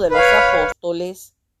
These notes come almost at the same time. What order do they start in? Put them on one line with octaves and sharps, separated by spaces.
B4 F5 C#5